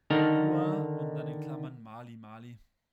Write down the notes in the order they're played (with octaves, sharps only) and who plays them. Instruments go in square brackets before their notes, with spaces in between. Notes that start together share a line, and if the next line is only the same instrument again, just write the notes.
[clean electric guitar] D3 D#3 D#4 A4 A#4